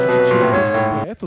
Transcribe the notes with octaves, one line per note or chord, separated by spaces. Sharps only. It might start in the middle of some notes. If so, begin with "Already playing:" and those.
Already playing: C3 F#3 B4
B2
B2
A#2
A2
G#2 C#5
A2